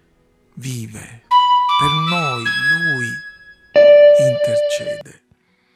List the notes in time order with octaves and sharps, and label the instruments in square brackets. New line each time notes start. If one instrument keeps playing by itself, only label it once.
[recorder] B5
D6
E6
G#6
[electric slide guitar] D5